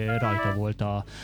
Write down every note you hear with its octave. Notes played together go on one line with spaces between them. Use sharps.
F5
E4 E5
D5